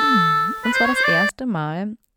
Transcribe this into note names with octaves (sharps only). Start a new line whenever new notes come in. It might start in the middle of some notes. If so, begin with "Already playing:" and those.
Already playing: A4
B4
C5
C#5
C5
D5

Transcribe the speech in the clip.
Mhm. Und zwar das erste Mal